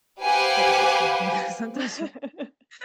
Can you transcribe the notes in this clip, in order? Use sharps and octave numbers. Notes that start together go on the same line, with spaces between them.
G4 B4 C5 F5 F#5 G#5